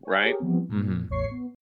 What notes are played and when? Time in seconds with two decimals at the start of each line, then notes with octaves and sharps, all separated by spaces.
0.05 C#5 G#5
0.24 G4 G#4 A#4 C#5
0.39 E3 F3 G3 B3 C4
0.69 A#2
1.09 A1 E2 A2 C#5 C#6 C7
1.31 B3